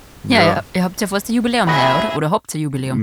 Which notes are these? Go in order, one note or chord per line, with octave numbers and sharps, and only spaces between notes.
A#1 F#4 G#4 D#5 E5 B5